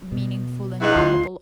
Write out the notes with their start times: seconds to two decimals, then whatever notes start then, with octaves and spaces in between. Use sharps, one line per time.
0.12 B2
0.81 G2 D#4 E4 G#4 F#5
0.96 D2 F4 C6